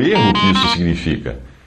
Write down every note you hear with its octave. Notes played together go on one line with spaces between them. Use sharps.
A#3
G#3
C4
A#3